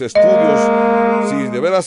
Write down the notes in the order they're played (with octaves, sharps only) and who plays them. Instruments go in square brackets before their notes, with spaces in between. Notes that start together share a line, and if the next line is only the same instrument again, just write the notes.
[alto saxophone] G#3 [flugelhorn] A#3 [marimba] D#5